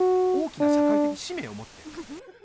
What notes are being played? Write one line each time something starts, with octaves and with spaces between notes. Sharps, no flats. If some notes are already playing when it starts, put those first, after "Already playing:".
Already playing: F#4
D4